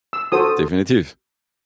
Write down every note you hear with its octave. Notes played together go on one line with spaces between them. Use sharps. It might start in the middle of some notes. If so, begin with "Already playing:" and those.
E6
F#4 A4 C5 D#6